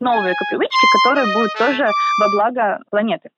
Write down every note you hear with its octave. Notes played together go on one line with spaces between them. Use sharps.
G#5
C6
D#5
A3
D6